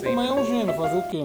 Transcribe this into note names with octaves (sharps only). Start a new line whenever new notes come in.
C5
C#5
E5
F5